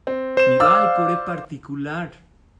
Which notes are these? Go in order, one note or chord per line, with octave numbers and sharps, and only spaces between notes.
C4
C5 E7
D5 F5 E6